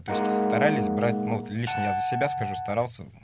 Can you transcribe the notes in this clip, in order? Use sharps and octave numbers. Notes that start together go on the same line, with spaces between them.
G#3 A#3 D#4 F#5
F#5 A5